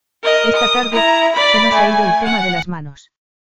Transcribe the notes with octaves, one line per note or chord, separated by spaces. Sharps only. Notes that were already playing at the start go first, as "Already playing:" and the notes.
A#4 D#5
D#6
E4 A#5
D5 B5
A3 G#5
F#5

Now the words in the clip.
Esta tarde, se nos ha ido el tema de las manos.